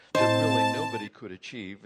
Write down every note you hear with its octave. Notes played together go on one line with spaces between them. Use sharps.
A2 C4 E4 C5 D#5 A5